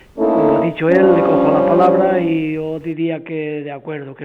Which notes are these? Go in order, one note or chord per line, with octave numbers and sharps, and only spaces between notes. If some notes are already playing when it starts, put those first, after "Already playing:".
A3 A#3 C#4 D#4 E4 A4
G2 F3 G3 C#4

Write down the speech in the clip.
Como ha dicho él, le cojo la palabra y yo diría que de acuerdo, que